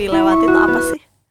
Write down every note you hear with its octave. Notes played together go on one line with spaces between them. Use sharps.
E4
C#6
F#4
B3